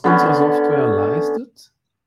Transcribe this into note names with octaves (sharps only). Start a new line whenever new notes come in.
D3 B3 C#4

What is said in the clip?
unsere Software leistet,